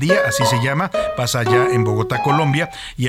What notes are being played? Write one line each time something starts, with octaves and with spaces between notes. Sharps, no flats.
C#5
B5
D#5
F#4
G#5
G5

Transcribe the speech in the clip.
día, así se llama, pasa allá en Bogotá, Colombia, y